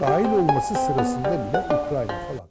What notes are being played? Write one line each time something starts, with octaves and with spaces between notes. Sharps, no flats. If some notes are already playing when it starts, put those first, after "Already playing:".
G4
C4
G#5
C4
B3
G3
F#5
D4
F3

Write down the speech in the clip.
dahil olması sırasında bile Ukrayna falan